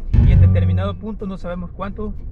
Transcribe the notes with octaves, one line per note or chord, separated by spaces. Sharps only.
A#2
C#3
F#2